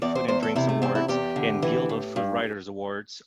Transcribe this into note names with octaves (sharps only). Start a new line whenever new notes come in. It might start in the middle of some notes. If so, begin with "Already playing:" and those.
E2 D5
C5
E2 C5
A4
C3 E4
A3
E2 C4
E4
E2 G4
D3
E3
A2
G2